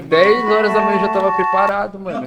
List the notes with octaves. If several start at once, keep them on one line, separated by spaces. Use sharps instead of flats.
C#6
F#4 B5
B5
A3
A5
F#4
F#4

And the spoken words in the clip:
10 horas da manhã eu já tava preparado, mano.